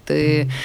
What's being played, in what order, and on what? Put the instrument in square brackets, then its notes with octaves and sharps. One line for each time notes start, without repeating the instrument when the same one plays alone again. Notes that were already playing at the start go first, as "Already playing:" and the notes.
[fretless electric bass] C3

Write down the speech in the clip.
Ти